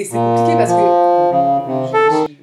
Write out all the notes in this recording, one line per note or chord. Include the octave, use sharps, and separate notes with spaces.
A#2
F3
C#3
C3
A4
D#3